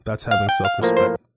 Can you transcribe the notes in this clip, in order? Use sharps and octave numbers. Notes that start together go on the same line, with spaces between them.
F5
G5
F5
A2 F3 A#3
C5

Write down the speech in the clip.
That's having self-respect.